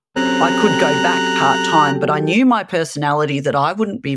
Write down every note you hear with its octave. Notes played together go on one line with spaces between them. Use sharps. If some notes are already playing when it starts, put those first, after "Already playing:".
F#3 C4 C#4 G4 A4 A#5 F#6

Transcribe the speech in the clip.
I could go back part time, but I knew my personality that I wouldn't be